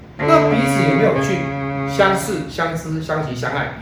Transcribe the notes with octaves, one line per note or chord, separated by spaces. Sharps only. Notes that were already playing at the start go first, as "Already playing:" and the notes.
D3
C#3
C#3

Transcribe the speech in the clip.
那彼此有没有去相视、相知、相惜、相爱？